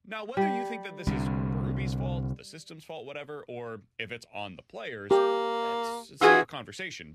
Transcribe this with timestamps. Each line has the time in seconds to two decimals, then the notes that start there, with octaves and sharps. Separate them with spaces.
0.37 G3
1.07 C2 D3
5.11 A#3 G4
6.21 E3 F4 F#4 G#4 E6